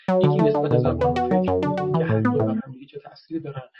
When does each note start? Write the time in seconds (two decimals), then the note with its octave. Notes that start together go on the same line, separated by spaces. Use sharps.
0.08 F#3
0.23 D3
0.39 A3
0.55 D3
0.71 B2
0.85 E2
1.01 B3
1.16 F#4
1.31 F#3
1.48 F#2
1.63 D4
1.77 F#4
1.94 E3
2.09 A2
2.25 B3
2.40 A2